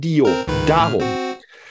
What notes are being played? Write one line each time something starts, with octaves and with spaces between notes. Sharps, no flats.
C4 A#4
C#2 D#3 B4
A2 F6
C4 F#4